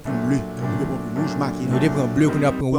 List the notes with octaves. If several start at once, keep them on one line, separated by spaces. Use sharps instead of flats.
A#2 F#3 A3 D4
A#2 F#3 A3 D4
A#2 F#3 A3 D4
A#2 F#3 A3 D4
D#3 G3 C4 D#4